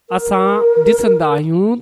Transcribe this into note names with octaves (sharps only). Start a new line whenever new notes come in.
A#4